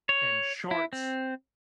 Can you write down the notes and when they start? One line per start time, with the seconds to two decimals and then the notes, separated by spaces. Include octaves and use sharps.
0.09 C#5
0.71 E4
0.93 C4